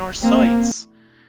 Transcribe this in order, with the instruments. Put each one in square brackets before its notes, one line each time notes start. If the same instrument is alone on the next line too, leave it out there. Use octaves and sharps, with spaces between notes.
[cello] A#3 [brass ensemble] C4